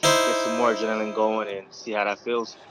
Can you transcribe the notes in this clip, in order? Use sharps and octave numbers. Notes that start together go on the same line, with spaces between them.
D#4 E4 C5